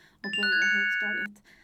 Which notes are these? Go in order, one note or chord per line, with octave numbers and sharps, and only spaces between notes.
A6
F7
F#6
G#6
C#7